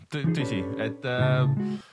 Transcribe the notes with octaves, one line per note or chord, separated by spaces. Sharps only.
E3 F3 D#4 G#4
C#4 D4 G4 A4 B4 C#5
A2 C#3 A5
G#3 F#4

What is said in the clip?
tõsi, et, äh,